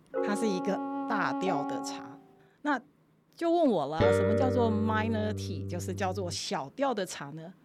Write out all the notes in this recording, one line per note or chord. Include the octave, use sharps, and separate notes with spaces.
C#4 F#4 A#4 C5
G4 F#5 G5
G2 A#4 D5